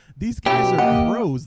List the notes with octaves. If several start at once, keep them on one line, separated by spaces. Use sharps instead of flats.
B2 C#4 E4 G4
A#3 D#5 F#5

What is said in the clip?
these guys are pros.